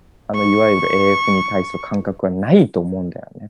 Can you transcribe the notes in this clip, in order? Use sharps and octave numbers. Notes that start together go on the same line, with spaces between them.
C#6